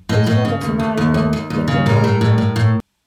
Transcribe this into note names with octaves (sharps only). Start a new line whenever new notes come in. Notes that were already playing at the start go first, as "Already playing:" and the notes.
A2 D#5
A2 D#5
C#3
D#2
D#2
D#2
D#2
D#2
D#2
C#3
A2 A#4
A2
A2
A2
A2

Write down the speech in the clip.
Pues una persona alta, de piel morena,